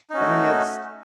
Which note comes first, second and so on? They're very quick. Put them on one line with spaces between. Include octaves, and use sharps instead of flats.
D#4 C#4 F#4 A3